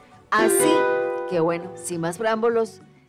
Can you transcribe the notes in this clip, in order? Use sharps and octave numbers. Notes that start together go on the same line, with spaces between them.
F4 G4
B4 D#5